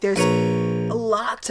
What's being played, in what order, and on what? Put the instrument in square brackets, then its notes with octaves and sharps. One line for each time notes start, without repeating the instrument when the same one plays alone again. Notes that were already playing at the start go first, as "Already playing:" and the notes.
[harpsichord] A#1 B4 C#5 A#5